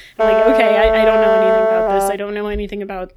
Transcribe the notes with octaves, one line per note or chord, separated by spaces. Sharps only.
A3
A3
G3